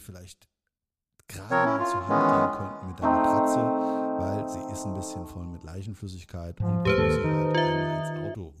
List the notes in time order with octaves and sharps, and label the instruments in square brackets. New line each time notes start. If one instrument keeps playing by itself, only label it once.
[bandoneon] F3 C4 A#4 C#5
C#4 E4
F4
D#3 E3 G#3 B3 C#4
[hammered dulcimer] D#3 A3 C4 D#4
[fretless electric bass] G#2 [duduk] F3
[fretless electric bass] E2 A2 G#3 [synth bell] G4 B4 C5
[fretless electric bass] D#2 D#3 A#3 [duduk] A4
[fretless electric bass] D#3 [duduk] D#4
[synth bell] F4 E5